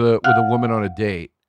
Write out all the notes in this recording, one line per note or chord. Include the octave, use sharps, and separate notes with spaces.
F5 F#5 F6 F#6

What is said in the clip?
a with a woman on a date.